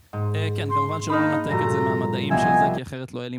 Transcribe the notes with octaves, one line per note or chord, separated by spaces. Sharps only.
G#2
C6
A#3 D4 D#4 B5 F6
G2 A#2 F3 F#4 A4 A#5
C2 F3 B3 D#5 E5 G#5